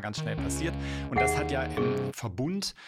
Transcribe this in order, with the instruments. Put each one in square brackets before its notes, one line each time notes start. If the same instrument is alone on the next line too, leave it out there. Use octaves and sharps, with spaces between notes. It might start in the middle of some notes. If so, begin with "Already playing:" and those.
[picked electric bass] D#3
C#2 C#4
[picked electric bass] D#2 [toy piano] G#4 E5 F#5
[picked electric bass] G2 C3 [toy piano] G#4 C#6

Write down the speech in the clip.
ganz schnell passiert. Und das hat ja im Verbund